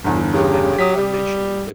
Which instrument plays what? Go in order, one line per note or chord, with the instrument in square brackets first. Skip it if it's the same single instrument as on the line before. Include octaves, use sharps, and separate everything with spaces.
[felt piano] G1 E2
[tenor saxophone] C#3 [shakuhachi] G4
[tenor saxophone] F#3 [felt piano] D#6 B6
[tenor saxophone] G3